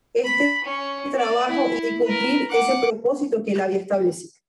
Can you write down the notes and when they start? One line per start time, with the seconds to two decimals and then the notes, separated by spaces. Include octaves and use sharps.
0.24 B5
0.64 C#4
1.17 D5
1.49 E4
2.04 A#4 B4
2.49 F#5 D6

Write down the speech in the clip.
este trabajo y cumplir ese propósito que él había establecido.